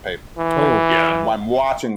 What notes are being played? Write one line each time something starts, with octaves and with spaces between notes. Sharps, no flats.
E3